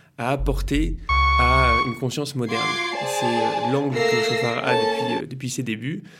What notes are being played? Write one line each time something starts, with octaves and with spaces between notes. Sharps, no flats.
F#1
F1
C#2 C#6
F4 F#4 C6 D6 G#6 C7
G#4 C5 D5 G#5 A5
A3 A#3 A4 E6 A#6 C7
A#3 C#4 A4 A5